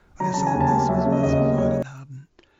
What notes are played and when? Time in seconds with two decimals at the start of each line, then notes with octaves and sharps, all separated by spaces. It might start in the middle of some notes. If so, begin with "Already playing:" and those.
0.20 F#3 A#5
0.34 C#3 A5
0.47 G#5
0.54 D#2
0.61 A5
0.72 A#3
0.89 F#3 E5
1.01 C#3 E5
1.12 D#5
1.23 D#2 D#5
1.41 A#3
1.58 F#3 C#5